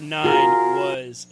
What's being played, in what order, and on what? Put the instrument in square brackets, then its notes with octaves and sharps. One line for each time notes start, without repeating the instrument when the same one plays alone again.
[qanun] F4 G#4 A#4 [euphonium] F#4